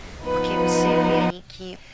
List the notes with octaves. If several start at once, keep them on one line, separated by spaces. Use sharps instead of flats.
F3 B3 D#4 B4
B4